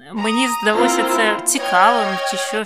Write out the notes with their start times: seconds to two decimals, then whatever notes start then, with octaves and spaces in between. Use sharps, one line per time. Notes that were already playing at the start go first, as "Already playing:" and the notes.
0.18 A#5 D#6
0.73 A#3 C4 E4 F4 A#4 C5
1.57 C#5 D#5 G5 F6 G#6